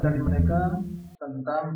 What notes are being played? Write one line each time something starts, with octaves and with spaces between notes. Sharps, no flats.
D3
C3
F2
E2
F3